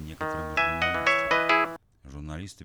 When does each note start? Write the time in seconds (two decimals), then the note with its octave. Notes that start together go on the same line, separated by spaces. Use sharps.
0.21 D#3
0.57 E3 E5 G#5
0.82 D#5 F#5
0.94 E3
1.07 C#5 E5
1.31 E3 B4 D#5
1.49 E4 G#4